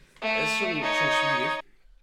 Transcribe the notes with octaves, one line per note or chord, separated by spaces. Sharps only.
A3
D#4 C#5